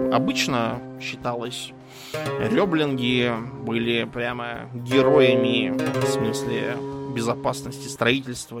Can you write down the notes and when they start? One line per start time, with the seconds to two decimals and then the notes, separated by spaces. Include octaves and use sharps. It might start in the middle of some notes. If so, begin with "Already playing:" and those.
Already playing: C3
2.14 D#3
2.26 C#3
4.91 C3
5.79 D#3
5.86 C#3
5.94 C3
6.01 C#3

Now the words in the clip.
обычно считалось. Рёблинги были прямо героями в смысле безопасности строительства